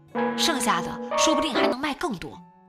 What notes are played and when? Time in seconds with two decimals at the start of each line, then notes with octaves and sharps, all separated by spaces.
0.15 A#3 B4 G#5 G#6
1.11 D5 D#5 A#5 C#6
1.55 C#4 D#4 E4 F#4 G4 D5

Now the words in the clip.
剩下的说不定还能卖更多，